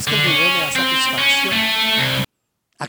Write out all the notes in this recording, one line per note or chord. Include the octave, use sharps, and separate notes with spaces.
D3
C#4
C4
C#4
A3
C2